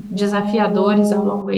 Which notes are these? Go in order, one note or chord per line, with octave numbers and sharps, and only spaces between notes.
G#3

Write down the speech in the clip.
desafiadores ao longo